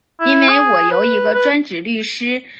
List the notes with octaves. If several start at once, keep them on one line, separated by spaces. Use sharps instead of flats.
E4
G#4
B4
B4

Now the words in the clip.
因为我由一个专职律师